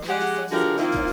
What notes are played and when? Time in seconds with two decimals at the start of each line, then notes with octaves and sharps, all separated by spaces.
0.08 G#3 G4 F#5
0.51 D3 F3 G#3 F#4 G4 A#4
0.77 D#3 F3 A#3 C4 E4 F4